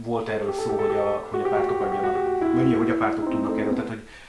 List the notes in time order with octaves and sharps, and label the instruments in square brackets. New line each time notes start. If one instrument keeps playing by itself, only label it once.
[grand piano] A4
G4
A4
G4
A4
G4
F#4
G4
F#4
G4
F#4
G4
F#4
G4
F#4
E4
D#4
C4
A3
C4
B3